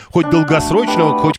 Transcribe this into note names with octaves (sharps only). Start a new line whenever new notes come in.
D4
A3 F#4
G4 B4 D5 D#5
E4 F#4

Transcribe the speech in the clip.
хоть долгосрочного, хоть